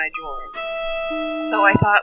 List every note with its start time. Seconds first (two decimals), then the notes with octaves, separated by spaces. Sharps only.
0.14 D#6
0.54 E5
1.10 D#4
1.53 B5 F#6 F7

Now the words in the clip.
I jewelry. So I thought,